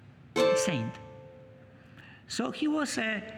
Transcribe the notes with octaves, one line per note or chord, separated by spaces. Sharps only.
A4 C5 D5 A5